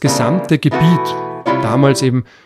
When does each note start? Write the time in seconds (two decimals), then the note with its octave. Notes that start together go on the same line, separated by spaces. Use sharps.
0.05 C#3 E3 G3 A#3 C4 D4
0.71 B2 E3 A3 F4 F#4 B4
1.46 C3 G3 A#3 E4 F4 C#5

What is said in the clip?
gesamte Gebiet, damals eben